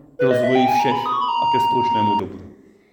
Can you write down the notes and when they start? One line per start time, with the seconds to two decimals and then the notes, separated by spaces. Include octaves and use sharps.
0.19 B4
0.31 D#5
0.43 E5
0.55 G5
0.68 G#5
0.79 A#5
0.92 B5
1.06 D#6
1.13 C#6
1.21 B5
1.28 A#5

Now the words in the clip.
k rozvoji všech a ke společnému dobru.